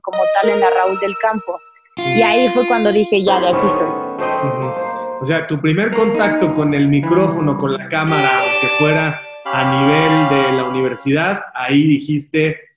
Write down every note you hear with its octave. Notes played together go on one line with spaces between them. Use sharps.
D#5
A#4
E6
F4
C4 E4 G4 A4
D#3 A3 B3 C#4
A3 C5 D#5 G5
A#3
C5
A#3
D#4
F2
E3
C2
G4
D5 A5
C#4 G4 F5 B5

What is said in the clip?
como tal en la Raúl del Campo. Y ahí fue cuando dije, ya, de aquí soy. O sea, tu primer contacto con el micrófono, con la cámara, aunque fuera a nivel de la universidad, ahí dijiste,